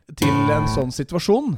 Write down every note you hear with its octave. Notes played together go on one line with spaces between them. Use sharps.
A2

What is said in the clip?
til en sånn situasjon.